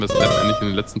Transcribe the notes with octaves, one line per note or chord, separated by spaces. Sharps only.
C#5
C5
E5
D5
D#5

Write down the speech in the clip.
wir es letztendlich in den letzten